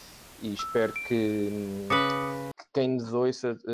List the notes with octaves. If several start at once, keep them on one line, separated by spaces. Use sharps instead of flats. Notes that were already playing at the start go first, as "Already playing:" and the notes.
E6
D7
C#3 B4 D6 D#6 C#7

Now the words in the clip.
e, e espero que. Hum, que quem nos ouça,